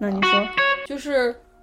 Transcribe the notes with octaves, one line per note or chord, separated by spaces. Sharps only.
F#4
C#5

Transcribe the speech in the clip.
那你说，就是，